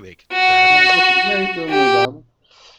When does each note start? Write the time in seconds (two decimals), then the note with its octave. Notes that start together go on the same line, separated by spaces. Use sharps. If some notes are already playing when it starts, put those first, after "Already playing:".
0.33 F#4
1.70 G4